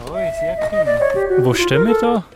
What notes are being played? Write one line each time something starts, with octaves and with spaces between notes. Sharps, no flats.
E5
E5
D#5
D#5
D5
C#5
G4
F#4
E4
F4
A#4
A4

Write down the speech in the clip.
Hoi, Siakim. Wo stehen wir da?